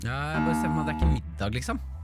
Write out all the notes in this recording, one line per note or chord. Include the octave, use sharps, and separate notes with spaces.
D#2
D2